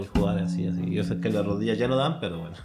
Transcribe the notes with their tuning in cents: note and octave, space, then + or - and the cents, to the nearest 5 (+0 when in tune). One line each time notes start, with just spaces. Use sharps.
F3 +0 C#4 +0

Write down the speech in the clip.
y jugar así, así. Yo sé que las rodillas ya no dan, pero bueno.